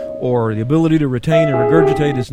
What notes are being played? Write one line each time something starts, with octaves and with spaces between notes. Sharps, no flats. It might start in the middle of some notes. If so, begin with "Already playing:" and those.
Already playing: C#5 D#5
E5
G#4
G4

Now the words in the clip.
or the ability to retain and regurgitate. It's